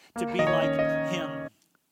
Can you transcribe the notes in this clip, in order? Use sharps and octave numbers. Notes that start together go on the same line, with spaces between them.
A#3
D#3 D#5
C#5
C#4
D#5